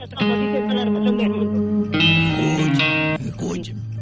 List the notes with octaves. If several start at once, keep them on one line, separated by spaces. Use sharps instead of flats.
G#3
D#3
E3
D#3
D#3
C#3
D#3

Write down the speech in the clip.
razón, pues dice toda la razón del mundo. Escúcheme, escúcheme,